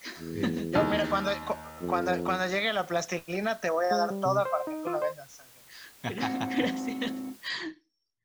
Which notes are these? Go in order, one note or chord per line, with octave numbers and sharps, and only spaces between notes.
E2
D#2
F2
G#3
G3
C3
C5
D#4
F4
C5
G#2 C3 C4 F#4